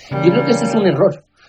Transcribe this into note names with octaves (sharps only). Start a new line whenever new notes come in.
C#3 E3 G3 A#3 C#4